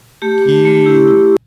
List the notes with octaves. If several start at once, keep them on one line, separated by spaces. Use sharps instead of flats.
A3 G4
A3
A3
E4 G4
E4